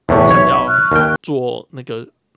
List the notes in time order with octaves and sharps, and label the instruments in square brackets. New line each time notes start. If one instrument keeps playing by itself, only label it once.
[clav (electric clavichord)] E2 A2 C3 [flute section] E5 C#6
[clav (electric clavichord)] B1 C#5
[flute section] C#6 F6 F#6
[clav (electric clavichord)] D#2 G5